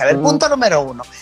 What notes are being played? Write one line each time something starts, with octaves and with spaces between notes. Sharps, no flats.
C#3
D#3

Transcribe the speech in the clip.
A ver, punto número uno.